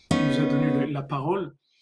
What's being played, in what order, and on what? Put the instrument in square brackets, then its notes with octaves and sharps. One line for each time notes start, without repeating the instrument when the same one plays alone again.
[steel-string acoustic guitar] B3 C#4 D#4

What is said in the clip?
il nous a donné la parole.